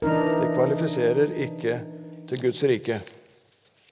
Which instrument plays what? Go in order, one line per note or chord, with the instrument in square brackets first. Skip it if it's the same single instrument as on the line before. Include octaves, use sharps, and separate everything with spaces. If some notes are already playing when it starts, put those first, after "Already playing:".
[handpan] E3 D4 D#4 A#4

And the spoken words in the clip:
det kvalifiserer ikke til Guds rike.